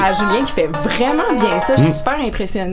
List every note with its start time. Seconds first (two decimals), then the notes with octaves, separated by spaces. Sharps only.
0.08 G#4
0.19 F4
0.29 D#4
0.41 D4
0.74 D4
1.08 B3
1.18 B3
1.29 B3
1.40 A#3
1.51 G#3
1.62 F#3
1.73 G#3